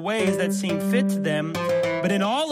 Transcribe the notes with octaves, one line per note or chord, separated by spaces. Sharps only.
F#3
G3
G3
F3
E3
E3